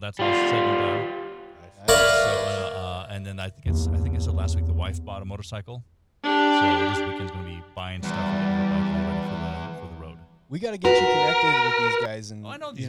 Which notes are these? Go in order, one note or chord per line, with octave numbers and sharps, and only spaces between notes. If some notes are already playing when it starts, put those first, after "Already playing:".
G3 F4
A#4 B4 C#5 D5 E5 F5
E2 A#3
D4 G4
E2 G3
F#4 A#4 B4